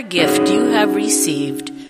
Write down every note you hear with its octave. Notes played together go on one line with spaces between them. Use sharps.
C#4 D#4 F#4 G#4 C#5